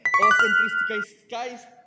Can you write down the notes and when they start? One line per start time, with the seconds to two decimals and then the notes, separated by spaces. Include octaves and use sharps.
0.05 B6
0.14 C#6
0.22 D6
0.31 F#6
0.39 F6